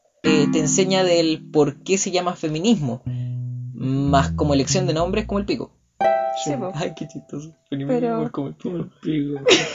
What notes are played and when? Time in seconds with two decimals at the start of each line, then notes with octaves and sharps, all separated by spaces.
0.24 D#3 G3 C4 E4
3.06 B2
4.07 E2
4.70 C#3
4.99 A#1
6.01 E5 G5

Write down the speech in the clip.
eh, te enseña del por qué se llama feminismo, más como elección de nombres como el pico. Ay, qué chistoso. Feminismo como el pico.